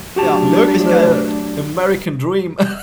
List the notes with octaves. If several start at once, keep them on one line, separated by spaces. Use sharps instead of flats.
F#3 A3 D4 F#4 G4 A5